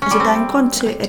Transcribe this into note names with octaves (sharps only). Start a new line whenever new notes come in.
C#4
G3
C4